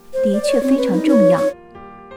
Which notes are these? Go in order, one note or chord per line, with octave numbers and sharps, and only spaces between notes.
C5
D5
C#5
C4
B4
D#4
C#5
C#5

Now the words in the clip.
的确非常重要。